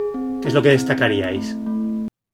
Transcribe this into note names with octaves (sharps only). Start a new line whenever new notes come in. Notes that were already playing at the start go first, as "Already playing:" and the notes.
Already playing: G#4
C4
E4
C4
E4
A3
A3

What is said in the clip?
¿Qué es lo que destacaríais?